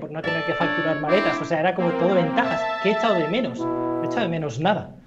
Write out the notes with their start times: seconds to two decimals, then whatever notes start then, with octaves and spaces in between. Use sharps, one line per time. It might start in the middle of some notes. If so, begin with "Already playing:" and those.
0.24 A4 D5 E5 A5
0.61 D4 C#5
1.08 C4 E4 D6
1.78 A#3 C4
2.42 E5 A5 A6
3.57 B2 E4